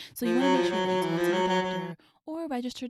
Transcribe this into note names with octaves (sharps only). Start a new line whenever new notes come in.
F3
F#3
F3
F#3
F#3
E3
F3
F#3
F#3
F#3